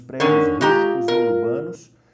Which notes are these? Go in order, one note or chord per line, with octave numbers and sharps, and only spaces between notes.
D3 D#3 C#4 A#4
G#3 F4 G4 A#5
A#4